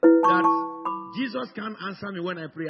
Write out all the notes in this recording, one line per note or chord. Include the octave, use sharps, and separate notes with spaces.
E4 B4
A5 C#6
A5 C#6
B5 D6